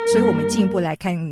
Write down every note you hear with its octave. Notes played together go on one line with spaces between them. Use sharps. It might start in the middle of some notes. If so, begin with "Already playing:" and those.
Already playing: A#4
G2 G3 A#3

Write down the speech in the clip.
所以我我们进一步来看